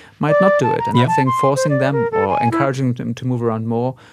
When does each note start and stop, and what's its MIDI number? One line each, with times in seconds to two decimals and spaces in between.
0.28 0.61 74
0.63 0.75 81
0.79 0.92 82
0.94 1.03 83
1.07 1.22 81
1.26 1.49 84
1.56 1.67 72
1.70 1.92 74
1.92 2.10 70
2.12 2.25 69
2.28 2.49 80
2.51 2.63 64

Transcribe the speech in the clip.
might not do it. And I think forcing them or encouraging them to move around more